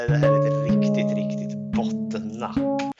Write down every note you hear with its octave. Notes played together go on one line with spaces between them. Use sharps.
D3
C#5
G#3
A3
C#4